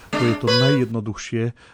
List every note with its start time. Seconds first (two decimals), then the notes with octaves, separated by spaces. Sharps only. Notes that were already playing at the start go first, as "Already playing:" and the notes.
0.13 G#3 D4
0.47 B4 C#5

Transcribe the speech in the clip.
to je to najjednoduchšie, e,